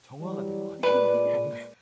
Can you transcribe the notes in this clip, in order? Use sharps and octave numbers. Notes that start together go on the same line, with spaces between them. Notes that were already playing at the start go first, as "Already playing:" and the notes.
E3 F#3 G3
A#2 G#3 B4 D5